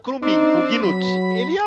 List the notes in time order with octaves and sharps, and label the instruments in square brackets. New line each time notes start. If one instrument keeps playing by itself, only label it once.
[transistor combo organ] C4 D4 [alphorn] D#4
[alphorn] F#3 [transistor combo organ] B5